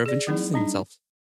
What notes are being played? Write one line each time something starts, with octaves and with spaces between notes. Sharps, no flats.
G#4 D5
F#3 A#3 C4 D#4 E4 G#4
G3 D4 D#4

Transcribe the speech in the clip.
of introducing himself.